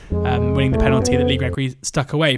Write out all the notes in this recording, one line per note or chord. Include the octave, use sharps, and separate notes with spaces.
F2 G#3
E2 A3
F2
F#2 B3
F2